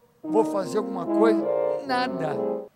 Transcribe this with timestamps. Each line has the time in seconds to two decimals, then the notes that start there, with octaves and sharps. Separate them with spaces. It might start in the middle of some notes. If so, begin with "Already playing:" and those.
0.23 D#2 A#2 D#3 D#4
0.61 A#3 C4 F4
1.05 G#3 E4
1.39 D3 F4 G#4 A#4 C5 D5
1.86 F#2 C3
2.27 E3 G3 A3 C4 G#4